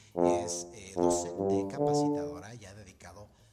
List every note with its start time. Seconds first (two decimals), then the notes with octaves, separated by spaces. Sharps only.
0.16 F2
0.97 F2
1.37 G2
1.78 D3